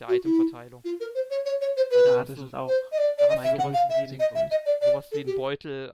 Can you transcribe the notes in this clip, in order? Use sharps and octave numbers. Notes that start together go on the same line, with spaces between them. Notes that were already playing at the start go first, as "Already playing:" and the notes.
F#4
E4
F4
A#4
C5
C#5
C#5
C#5
C5
B4
C5
D#5
D5
D5
D#5
E5
F#5
F5
E5
D#5
E5
D#5
D5
D5
A4
G4